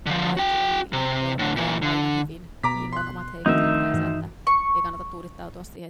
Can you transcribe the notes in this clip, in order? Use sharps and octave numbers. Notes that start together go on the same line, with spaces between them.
D3 F3
F#4 G5
C3
A2 D3
A#2 E3
D3
B2 A#5 D6 B6
C6 F#6
D2 D#3 F3 C4 D4 D#4 E5
G2 E3
C#6